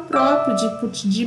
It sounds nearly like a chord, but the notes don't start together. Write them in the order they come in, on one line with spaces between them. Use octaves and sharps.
E6 D6 E5 D5